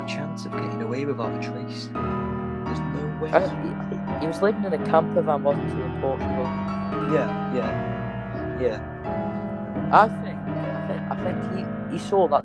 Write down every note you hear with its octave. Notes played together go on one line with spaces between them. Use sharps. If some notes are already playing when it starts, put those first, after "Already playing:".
Already playing: A#2 G3 C#4 E4 C#6
A#2 G#3 D#4 C#6 E6
A#2 G#3 B3 D#4
E1 D#2 C#3 G3 A#3 D#6
E6
B5 D#6
D#2 D#3 G3 B3 A#5 C#6
G1 G2 D#3 G3 C#4
G1 G2 G3 C#4 E4 G5 A#5
G#2 D#3 G#3 B3 D#4
E1 E2 D#3
G1 G2 D#3 E5 G#5
A#5 C#6
C#6 E6
G2 D#3 G#3 D#6
E6
B5 D#6
D#5 G5
B1 A#2 G3 A#3 C#5 E5
E1 D#2 D#3
A#1 G#2 E3 G3 E5 G#5
G1 G2 D#3
G2 D#3 G3 E5
D#5
C#5 E5
A#1 G#2 D#3 A#3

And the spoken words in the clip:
chance of getting away without a trace. There's no way. Uh, he, he was living in a camper van, wasn't he, in Portugal? Yeah, yeah, yeah. And I'm think, I think, I think he, he saw that